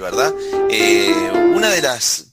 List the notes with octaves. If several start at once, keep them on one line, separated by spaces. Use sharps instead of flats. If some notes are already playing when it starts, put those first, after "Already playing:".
G4
G4
F4
E4
F4